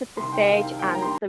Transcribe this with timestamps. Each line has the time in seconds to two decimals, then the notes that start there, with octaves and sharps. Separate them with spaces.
0.17 C2 C3 D#3 C6
0.32 G5
0.48 C2 C3 D#3 F5
0.79 G2 D#3 G3 A#3 G5
0.95 A#5
1.02 C6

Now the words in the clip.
of the stage and the